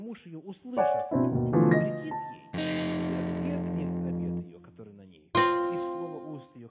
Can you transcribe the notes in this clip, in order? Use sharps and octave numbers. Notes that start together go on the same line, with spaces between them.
C#5 D5 F#5 G#5
B2 C4 D4 E4
D#2 B2
B2 D3 E3 F3 A3
D#5 A#6
A5
F2 D#4
C4 F4